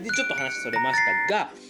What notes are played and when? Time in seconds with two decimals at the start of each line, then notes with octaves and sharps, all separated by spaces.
0.09 F#6 D7
0.38 C#7
0.73 A#5 A#6
0.94 A6 C7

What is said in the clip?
で、ちょっと話それましたが、